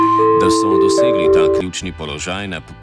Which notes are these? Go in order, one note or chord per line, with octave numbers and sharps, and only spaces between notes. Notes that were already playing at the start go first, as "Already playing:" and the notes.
Already playing: E4 C6
A4
E4
G4
D5
G4